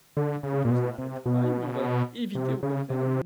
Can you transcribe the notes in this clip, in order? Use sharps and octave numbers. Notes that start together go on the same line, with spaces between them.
D3
C#3
A#2
B2
C3
B2
C3
C#3
C3